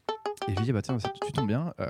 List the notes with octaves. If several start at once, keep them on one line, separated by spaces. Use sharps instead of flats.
A4
G#4
G4
F#4
F#4
G4
G#4
A4